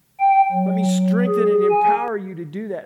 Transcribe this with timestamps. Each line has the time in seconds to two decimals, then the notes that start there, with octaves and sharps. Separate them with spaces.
0.20 G5
0.52 F#3
1.27 G#4
1.71 G#5